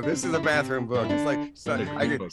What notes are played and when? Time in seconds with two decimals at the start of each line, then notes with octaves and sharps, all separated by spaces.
0.03 D3 D4
0.12 C3 C4
0.22 C3 C4
0.34 E3 E4
0.43 D3 D4
0.53 C3 C4
0.94 A#2 A#3
1.04 E4
1.09 D3 D4
1.66 A#2 A#3
1.76 C3 C4
1.86 D3 D4
2.01 A#2 A#3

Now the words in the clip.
This is a bathroom book. It's like so, I book.